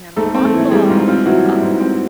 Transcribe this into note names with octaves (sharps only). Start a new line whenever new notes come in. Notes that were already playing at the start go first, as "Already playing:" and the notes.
G#2 A3 A4
C4
A3 A4
E3
G3 G#3 G#4
G#2 F4
C4 F4
E3 F#3 F#4
G3
E4
G#2
C4